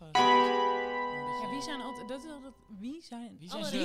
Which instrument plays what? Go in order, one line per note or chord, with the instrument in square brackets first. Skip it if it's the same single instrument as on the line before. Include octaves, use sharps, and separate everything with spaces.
[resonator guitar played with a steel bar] G#3 G4 [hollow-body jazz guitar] B3 F#5 [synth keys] B5